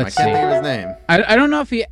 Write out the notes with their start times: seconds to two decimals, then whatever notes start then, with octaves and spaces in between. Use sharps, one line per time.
0.17 F#5
0.26 A4
0.34 F#5
0.43 F#4
0.51 E5